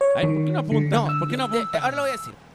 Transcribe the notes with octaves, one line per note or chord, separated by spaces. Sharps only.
C#5
D#3
D3
E6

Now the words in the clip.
A ver, ¿por qué no apuntas? No, ¿Por qué no eh, apuntas? ahora lo voy a decir.